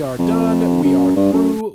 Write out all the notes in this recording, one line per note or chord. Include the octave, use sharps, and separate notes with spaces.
F2
F#2
G2
F#2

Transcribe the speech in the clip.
are done. We are through.